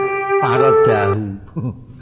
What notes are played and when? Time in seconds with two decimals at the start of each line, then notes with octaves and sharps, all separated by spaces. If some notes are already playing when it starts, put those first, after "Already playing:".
Already playing: G4
0.49 G4
0.55 A4
0.89 G4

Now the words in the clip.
paradahu.